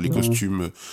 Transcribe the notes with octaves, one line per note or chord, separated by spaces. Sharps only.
C3
E3
A#2